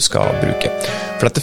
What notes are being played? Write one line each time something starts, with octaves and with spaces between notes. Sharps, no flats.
F#3 G#3 D5
F#3 G#3 D#5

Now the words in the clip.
skal bruke. For det